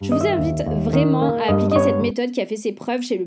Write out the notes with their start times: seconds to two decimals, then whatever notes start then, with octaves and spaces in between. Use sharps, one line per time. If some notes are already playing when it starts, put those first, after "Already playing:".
Already playing: G2
0.11 D#3 D#5
0.21 E5
0.38 D#2
0.66 D#2
0.93 D#3
1.22 A#3
1.48 G2 D#5
1.71 D#5
1.76 B3 C#5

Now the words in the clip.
Je vous invite vraiment à appliquer cette méthode qui a fait ses preuves chez le